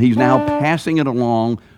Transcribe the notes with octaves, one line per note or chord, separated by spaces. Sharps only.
D4